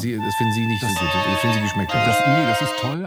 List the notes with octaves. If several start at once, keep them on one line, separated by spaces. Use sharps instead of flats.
A5
D#4 C#5
D#4 C5 F5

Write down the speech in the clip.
Sie, das finden Sie nicht das, so gut. Finden Sie geschmeckt das, Nee, das ist toll.